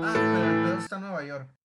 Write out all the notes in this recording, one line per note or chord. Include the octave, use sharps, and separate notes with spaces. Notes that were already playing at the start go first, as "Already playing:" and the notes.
Already playing: E3
A2 A4
E3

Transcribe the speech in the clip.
Ah, pero el pedo está en Nueva York.